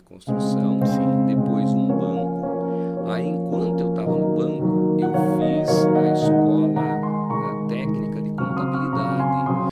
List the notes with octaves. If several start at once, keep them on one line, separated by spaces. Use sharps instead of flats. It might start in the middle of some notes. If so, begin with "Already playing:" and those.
C#3 G#3 C4
C#3 G#3 C4
C#3 G#3 C4
F3 A#3 C#4 C#5 F5
F5 G#5
F3 A#3 C#4 C#5
F3 A#3 C#4 C#5
F3 A#3 C#4
D#3 F#3 A#3 D#5
D#3 F#3 A#3
F#5
D#3 F#3 A#3 C#5 F5
D#5
D#3 F#3 A#3 C#5 F5
D#5 F#5
D#3 G#3 D#4 D#5 F#5
D#3 G#3 D#4 F#5 A#5
G#5 C6
D#3 G#3 D#4 A#5 C#6
D#3 G#3 D#4
C#3 F#3 C4 C#6 F6
C6 D#6
C#6 F6
C#3 F#3 C4 A#5 C#6
G#5 C6
C#3 F#3 C4 C6 D#6